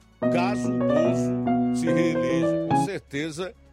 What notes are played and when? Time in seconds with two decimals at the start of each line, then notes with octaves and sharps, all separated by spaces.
0.22 B2 D#5
0.64 B2
0.81 C#5
0.89 D5
0.96 D#5
1.04 B2 E5
1.46 B2 F5
1.87 E3 C5
2.15 C5
2.29 E3
2.42 D5
2.71 C#3 G#5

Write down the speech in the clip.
caso o Bozo se reeleja. Com certeza